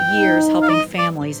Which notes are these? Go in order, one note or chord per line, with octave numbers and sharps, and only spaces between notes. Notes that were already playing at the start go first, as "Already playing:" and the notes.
Already playing: G5
D#4
F5
D5
D#5
D5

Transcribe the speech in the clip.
years helping families